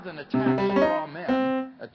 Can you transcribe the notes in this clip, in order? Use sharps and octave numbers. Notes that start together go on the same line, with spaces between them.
C3
C3
G3
G3
C#4
D#4
C4